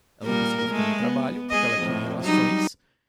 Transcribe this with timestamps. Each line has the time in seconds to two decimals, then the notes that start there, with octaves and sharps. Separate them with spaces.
0.23 A#2 G3 A#4
0.70 G#3 A3
1.02 B3
1.50 G#3 G#4 D#5
1.80 F2 A2
2.22 F#3 G3 D#4